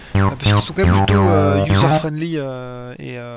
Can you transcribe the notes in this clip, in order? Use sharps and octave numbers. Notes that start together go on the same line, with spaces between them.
G2
G#2
F2
G2
G2
G2
C#3
D#3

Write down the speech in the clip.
euh, parce qu'ils sont quand même Mm. plutôt user friendly et